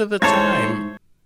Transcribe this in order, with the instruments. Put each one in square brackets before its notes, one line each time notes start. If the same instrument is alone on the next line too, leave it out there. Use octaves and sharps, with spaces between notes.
[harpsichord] E2 A4 C#5 [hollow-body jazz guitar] G#2 A5 [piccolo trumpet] C5 [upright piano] C#6 G#6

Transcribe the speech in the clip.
of the time,